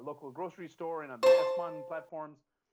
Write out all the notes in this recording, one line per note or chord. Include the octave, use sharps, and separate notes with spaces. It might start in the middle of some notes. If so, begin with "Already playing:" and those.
C5 A5